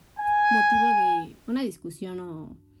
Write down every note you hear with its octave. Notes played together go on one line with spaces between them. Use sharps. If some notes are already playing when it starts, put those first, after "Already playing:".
G#5